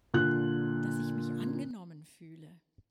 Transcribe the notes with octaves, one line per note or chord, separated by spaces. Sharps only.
A#2 D3 F4 F#6